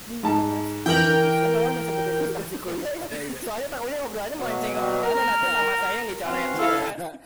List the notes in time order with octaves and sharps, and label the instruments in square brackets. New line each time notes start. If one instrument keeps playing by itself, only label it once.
[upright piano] G#2 A5
[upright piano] E3 G6 F#7 [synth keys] A#4 G5
[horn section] B2 F#3 A#3
A#4
E3 C4 C#4 F4 F#4
E4 A4 F5